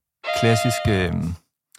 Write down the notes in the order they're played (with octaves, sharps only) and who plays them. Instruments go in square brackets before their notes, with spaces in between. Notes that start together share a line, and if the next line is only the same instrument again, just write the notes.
[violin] D#5 F5